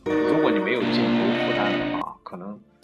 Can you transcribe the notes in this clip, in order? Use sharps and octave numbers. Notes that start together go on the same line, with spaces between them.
D#4 F#4 A#4 D5
C3 A#3 D4 F4
D#5 F#5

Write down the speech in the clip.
如果你没有镜头负担的话，可能